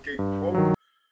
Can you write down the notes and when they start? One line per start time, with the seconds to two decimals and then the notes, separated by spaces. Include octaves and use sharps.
0.19 G2
0.54 D#3 F#3